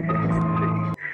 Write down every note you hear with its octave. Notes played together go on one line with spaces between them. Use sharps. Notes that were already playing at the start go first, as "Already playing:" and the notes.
Already playing: E3
A2 D#6
D#6
E3
C6
A2 C6
E3 D#6
C6